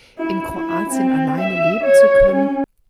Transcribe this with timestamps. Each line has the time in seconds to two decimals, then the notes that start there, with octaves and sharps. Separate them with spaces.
0.18 E4
0.54 E4
0.90 C4
1.41 E5
1.84 C#5
2.32 C#4